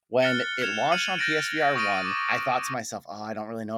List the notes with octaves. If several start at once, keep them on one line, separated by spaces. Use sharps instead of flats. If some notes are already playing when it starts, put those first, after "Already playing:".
F6 F#6 A6 C#7 G7
F6 G#6 C#7 E7 F7
F6 C#7 D#7 F#7
G6 A6 A#6 C#7 D7
C#6 D#6 A#6 D7 D#7
D6